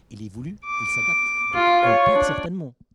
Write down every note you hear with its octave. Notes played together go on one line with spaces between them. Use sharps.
D6
F4
C#5
D4